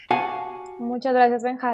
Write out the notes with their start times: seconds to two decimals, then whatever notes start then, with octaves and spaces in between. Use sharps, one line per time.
0.11 F#4 G4 F5 F#5 G#5 A5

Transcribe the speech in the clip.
Muchas gracias, Benja.